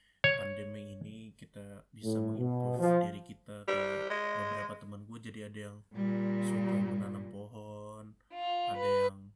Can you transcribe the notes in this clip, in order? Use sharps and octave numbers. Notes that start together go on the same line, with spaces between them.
C#5
A2
B2
F3
G3
G#3
A#2 G3
F4
B4